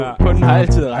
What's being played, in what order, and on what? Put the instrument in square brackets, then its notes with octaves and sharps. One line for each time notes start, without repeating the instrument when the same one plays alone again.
[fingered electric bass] F1
B2
A#1